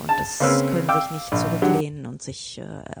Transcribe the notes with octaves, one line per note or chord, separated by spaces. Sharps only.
A5
C#3 A#3 C4 C#4 B4 E6
F5 G5 D6 E6
A#1
D3 F#3 G4